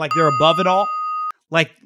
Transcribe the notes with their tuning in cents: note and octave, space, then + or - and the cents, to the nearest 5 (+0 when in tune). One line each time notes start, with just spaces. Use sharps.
D#6 +0